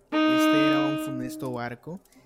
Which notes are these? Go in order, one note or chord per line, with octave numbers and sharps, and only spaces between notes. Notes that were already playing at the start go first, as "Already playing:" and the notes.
D#4